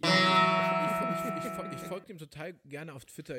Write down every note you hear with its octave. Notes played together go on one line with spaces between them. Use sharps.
E3 F#3